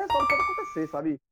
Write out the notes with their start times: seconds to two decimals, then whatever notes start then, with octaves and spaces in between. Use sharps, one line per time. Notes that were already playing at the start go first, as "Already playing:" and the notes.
0.10 A#5
0.20 D6
0.30 C#7
0.40 D6